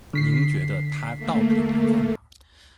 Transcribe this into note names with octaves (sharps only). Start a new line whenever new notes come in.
D3 B6 C7
A3 A#3